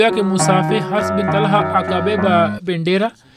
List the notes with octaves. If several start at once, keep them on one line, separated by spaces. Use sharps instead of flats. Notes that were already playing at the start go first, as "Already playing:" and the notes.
F#3
D#3
F#3
F#2
D#3
F#2
F#2
G#2